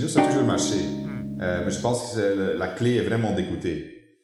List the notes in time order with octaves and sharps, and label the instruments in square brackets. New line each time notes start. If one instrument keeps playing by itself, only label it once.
[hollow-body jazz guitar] C#2 D4 D#4 F#4 G5